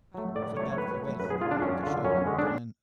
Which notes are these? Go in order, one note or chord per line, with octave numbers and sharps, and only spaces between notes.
F#3 A3
A2 D5
F#3 A3 C#5
C#5
A2 B4
F#3 A3
F#2 B4
G#4
D3 G#3 F4
D4
F#2 C#4
D3 G#3 F4
F#2 C#4
D3 G#3
D4